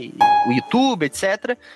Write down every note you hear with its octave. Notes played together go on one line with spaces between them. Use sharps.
G#5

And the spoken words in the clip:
e o YouTube, etc,